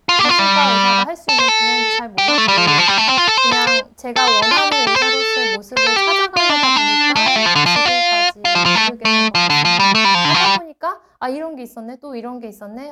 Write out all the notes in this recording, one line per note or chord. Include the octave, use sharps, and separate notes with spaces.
F4
G4
D4
F4
G3
A4
C5
A4
G4
D4
A3
G3
F3
D3
F3
G3
A3
C4
F4
A4
C5
A4
C5
A4
C5
A4
F4
G4
A4
G4
C5
A4
C5
A4
G4
F4
D4
C4
D4
A3
C4
A3
F3
D3
F3
D4
F4
F4
F3
F3
A3
A3
F3
D3
F3
G3
A3
G3
F3
D3
F3
G3